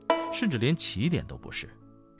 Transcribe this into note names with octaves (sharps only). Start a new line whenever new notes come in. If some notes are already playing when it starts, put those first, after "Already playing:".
E4